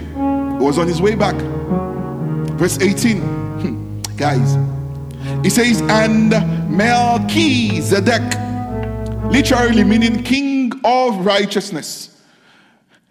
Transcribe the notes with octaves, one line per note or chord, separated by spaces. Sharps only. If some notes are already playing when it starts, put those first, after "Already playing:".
Already playing: D#2 C#3
C#4
D#2 C#3 B3
D#3
F#3
D#3
A1 G#2 C#3
D#3
C#3
D#2 C#3
C#3
D#3
E3
A1 G#2 G#3
A3
B3
B1 A2 A3
A3
B3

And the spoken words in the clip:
He was on his way back. Verse 18, hmm, guys, he says, and Melchizedek, literally meaning king of righteousness.